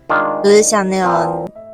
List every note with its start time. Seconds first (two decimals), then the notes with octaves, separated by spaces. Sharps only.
0.10 D#3 G#3 D4 F4
1.04 A#2 F3 C4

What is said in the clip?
就是像那种